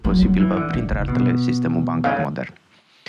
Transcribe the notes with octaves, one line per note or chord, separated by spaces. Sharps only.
F#3
F#3
E3
D3
D3
C#3
B2
C#3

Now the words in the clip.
posibil, printre altele, sistemul bancar modern.